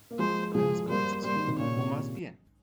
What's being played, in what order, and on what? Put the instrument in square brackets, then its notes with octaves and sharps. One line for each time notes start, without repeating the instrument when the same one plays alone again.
[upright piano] A#3
[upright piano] F3 G#3 [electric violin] C5
[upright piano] F3 G#3 [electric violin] G#4
[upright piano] G3 A#3 [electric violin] C5
[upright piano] G3 A#3 [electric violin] C5
[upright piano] D#3 G3
C3 D#3
[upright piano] A#2 C#3 [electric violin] C#5
[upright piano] C3